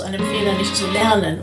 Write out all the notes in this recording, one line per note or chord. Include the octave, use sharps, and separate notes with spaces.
G#3 C#4
C4
C#4
D#4
D4